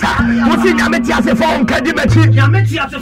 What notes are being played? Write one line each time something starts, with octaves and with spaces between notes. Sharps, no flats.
A#3
A2